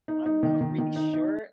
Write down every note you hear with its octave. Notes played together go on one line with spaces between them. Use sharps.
D#4
D#4
D#3
D#3
D#3
D#4
D#4